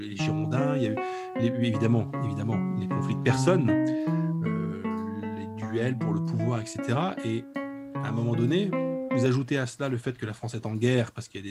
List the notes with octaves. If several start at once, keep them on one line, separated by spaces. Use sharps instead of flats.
D#3
C4
F#4
C4
C#3
C#3
F#3
C#3
C3
D#4
E3
A3
A3
A3
A2
E3
E4
C#4
C#4
C#4
C#3
E3
C4
C4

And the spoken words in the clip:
les Girondins, il y a eu évidemment, évidemment les conflits de personnes, euh, les duels pour le pouvoir, etc. Et à un moment donné, vous ajoutez à cela le fait que la France est en guerre parce qu'il y